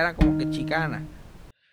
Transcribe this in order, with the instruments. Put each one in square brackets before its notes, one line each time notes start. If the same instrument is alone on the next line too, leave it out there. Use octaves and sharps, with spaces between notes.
[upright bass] D#3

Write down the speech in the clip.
eran como que chicanas.